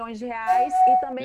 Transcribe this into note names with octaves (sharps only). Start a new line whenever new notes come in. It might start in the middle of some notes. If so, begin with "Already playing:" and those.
F#5
F#5